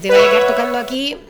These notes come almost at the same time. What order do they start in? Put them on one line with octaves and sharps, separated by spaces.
B4 F#5 E5 C#5